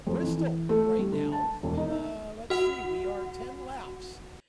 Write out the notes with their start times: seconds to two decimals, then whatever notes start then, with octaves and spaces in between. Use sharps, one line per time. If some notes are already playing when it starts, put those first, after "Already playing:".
0.07 F2
0.24 E3
0.69 A3
0.99 G3
1.12 D3
1.32 A5
1.63 E1
1.77 D#4
2.50 F#4 F#5